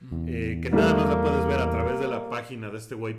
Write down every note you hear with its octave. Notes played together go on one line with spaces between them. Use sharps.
E2
G3 A3 A#3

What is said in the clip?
eh, que nada más la puedes ver a través de la página de este güey